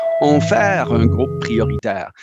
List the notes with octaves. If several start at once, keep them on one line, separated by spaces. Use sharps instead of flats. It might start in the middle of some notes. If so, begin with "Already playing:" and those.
Already playing: E5
G#2 E3
F#2 C#3 E3 G#4
E2 C#3